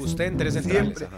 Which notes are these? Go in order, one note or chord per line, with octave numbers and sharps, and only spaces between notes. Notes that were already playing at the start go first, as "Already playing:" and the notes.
E2 E3
A1
E1 A#1 C3 E3
A2 C#3 E3
F#2 F3
C2 C#3 F#3 G#3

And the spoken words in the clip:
Usted en tres centrales, Siempre.